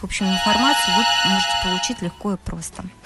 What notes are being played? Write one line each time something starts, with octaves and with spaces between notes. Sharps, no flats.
F5 G#5 A#5 E6 F#6